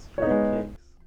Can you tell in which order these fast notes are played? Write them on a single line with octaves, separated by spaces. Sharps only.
C#5 D#4 B3 G#3